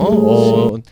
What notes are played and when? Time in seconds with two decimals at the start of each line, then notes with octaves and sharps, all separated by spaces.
0.01 G3
0.07 G#4
0.12 A3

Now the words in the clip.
O